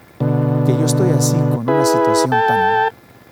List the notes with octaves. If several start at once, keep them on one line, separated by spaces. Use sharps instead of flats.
B2 D3
E4 G#4 B4
A4 G5 A5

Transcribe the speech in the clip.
Que yo estoy así con una situación tan